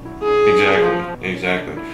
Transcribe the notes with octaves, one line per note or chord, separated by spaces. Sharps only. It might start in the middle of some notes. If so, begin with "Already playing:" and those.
G#4
F3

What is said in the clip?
Exactly, exactly.